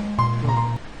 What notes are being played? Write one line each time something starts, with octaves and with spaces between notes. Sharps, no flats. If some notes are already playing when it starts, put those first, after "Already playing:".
Already playing: G#3
A#2 C6
A#2 A#5
C6